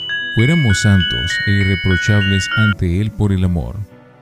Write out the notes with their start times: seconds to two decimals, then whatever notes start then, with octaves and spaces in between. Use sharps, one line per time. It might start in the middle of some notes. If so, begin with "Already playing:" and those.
Already playing: F#7
0.09 G#6
0.39 C#7
0.70 F#6
1.00 F#7
1.30 A#6
1.61 C#7
1.91 F#6
2.21 F7
2.51 F6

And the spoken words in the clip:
fuéramos santos e irreprochables ante Él por el amor.